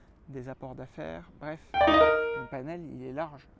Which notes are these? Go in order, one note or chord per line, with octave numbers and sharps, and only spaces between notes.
G5
D5
D#4
D#5
A#4